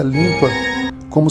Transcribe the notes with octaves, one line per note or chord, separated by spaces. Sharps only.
G#1 A2 G3 A#4 G#5 C#7
B3 C4 A#5 G#6 A#6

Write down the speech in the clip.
limpa, como